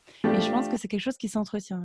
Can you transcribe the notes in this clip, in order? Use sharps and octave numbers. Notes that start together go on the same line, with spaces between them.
F3 A3 D4 G4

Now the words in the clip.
Et je pense que c'est quelque chose qui s'entretient.